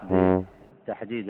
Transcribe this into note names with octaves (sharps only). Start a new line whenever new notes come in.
F#2